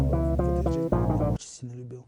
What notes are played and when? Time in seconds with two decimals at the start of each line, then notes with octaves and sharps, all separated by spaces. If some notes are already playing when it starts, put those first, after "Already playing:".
Already playing: C#2 B2
0.13 E3
0.39 F3
0.66 E3
0.92 A#1 G#2 F3
1.10 D#3
1.20 D3